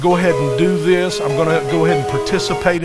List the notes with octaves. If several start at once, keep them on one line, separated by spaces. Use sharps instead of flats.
A#4 C#5
C#3
B4 D#5
G#3
G#3
G#3
E5 G#5
C#3
D#5 F#5
G#3 E5 G#5
D#5 F#5
G#3
E4 G#4
A#2 F#4 A#4
F#4 A#4
A#2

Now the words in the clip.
go ahead and do this. I'm going to go ahead and participate